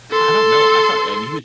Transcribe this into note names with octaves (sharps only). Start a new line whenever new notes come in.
A4 C6